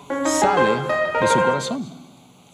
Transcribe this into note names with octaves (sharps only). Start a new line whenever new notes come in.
C#4
D#4
G#4
C5
D#5
D#5
A#4
C5
A#4
C5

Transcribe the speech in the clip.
sale de su corazón.